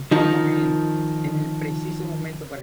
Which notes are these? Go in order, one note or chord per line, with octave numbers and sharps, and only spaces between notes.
D#3 F3 D#4